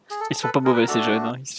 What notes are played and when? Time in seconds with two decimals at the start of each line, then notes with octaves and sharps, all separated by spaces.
0.10 G#4
0.20 A4
0.43 A4 B4
0.65 G#4 A#4
0.74 B4
0.80 A#4
0.87 A3 D4 F#4 A4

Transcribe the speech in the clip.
Ils sont pas mauvais ces jeunes. Hein.